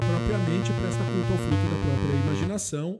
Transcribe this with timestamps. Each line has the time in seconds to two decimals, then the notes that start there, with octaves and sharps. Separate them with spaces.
0.02 A#2
1.51 G2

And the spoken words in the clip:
a própria mente e presta culto ao fruto da própria imaginação,